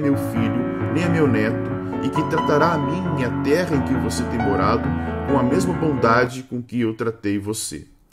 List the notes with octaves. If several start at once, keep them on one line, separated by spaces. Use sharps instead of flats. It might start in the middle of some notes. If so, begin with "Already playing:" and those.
Already playing: A2 C#5
A1
A1
F#3
A2
A1
A1
F#3
F#2
F#3 A4
F#1 B5
C#3 B5
F#2 A5
F#3
F#1
C#3
C#3
E2
E2
A3
C#3 F#5
E2
E2
A3
B2 C#5
C#2
C#2
B3